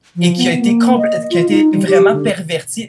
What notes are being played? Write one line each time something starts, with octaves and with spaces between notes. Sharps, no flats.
F3
B3
A#3
D#5
F4
D#4
G3
G4
D3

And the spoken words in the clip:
et qui, a été compl- qui a été vraiment perverti.